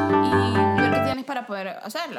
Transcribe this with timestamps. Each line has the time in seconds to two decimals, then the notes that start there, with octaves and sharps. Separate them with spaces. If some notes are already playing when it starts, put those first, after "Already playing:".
Already playing: G2 A3 E4 G5
0.09 G3 D4
0.32 G2
0.55 G3 D4
0.78 D3 G5
0.92 E5